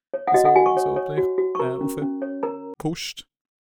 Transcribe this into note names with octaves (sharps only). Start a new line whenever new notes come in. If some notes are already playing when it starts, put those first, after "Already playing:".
C#5
F#5
F#4 D#5
F#5
F#4 G#5
C#6
C#5
C#5
F#4
F#4
C#6
A#4 A#5
C#4
C#4
C#5
A#4 A#5